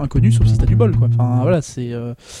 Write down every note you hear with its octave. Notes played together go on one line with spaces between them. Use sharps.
A#2
A2
A#2
A2
A#2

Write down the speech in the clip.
inconnus, sauf si t'as du bol, quoi. Enfin, voilà, c'est, euh,